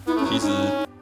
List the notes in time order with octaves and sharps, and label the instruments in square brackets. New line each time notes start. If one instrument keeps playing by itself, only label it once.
[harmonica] B3 [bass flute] E4
[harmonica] A3 [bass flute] C#4
[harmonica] F#3
[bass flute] C#4
[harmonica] C#4 [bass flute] D#4
[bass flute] D#4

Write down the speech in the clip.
其实